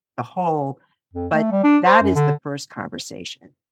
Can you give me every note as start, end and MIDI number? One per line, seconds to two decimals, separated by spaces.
1.14 1.27 41
1.33 1.47 57
1.52 1.61 55
1.64 1.78 62
1.86 1.99 72
2.02 2.13 42
2.15 2.32 50